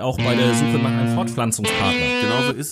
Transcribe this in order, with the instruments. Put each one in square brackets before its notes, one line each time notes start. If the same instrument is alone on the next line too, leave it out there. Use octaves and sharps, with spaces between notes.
[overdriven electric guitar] A#2
A3 C4
B3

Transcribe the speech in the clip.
auch bei der Suche nach einem Fortpflanzungspartner. Genauso ist